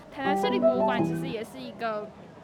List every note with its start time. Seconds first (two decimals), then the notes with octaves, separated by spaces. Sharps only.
0.24 G3 G4
0.43 B4
0.49 B3
0.62 E5
0.74 G3
0.80 A5
0.99 E3 G#5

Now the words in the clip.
台南市立博物馆其实也是一个，